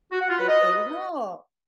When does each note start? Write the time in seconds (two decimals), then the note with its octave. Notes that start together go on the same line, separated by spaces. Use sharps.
0.11 F#4
0.20 F#5
0.29 F4
0.38 B4
0.47 D#5